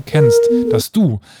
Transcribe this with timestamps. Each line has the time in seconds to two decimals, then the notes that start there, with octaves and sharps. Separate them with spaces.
0.13 A#4
0.50 B3
0.67 A4